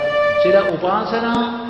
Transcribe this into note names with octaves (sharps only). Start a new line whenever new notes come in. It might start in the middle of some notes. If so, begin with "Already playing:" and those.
Already playing: D5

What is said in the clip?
ചില ഉപാസനാ